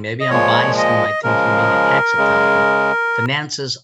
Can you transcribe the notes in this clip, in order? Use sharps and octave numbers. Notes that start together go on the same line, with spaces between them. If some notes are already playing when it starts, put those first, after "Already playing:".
D#5
A#2 F3 G#3 C#5
D#5
C#3 F3 G#3 A#4
C#3 G#3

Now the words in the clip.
maybe I'm biased in my thinking being a tax accountant. Finances